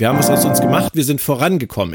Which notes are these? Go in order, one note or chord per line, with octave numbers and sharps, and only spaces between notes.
C2 A#2 F3 C4
D4
C4
C2 A#2 F3 D4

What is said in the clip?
wir haben was aus uns gemacht, wir sind vorangekommen.